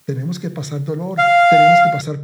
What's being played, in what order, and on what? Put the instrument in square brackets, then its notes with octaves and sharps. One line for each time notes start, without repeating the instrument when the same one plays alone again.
[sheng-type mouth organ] F5